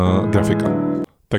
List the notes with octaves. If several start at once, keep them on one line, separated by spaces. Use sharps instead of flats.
A2 E3 G#3
A2 E3 G#3
D3 F#3 B3 E4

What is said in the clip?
grafika. Ta